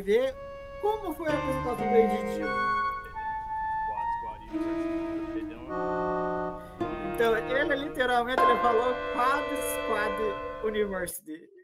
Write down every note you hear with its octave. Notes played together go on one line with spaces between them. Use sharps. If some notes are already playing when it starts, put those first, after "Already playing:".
C#5
D2 D4 D#4 C5 D5
G#3 A#4 C5 F#5
C#6 F#6
A5
A5
A#5
D#4 E4
F3 D4 F#4 D#5
D#3 F4
D4 F4 B4 C5 E5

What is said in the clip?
ver como foi a apresentação do Ed Dillon. Quad Squad University. Então, ele literalmente ele falou Quad Squad University.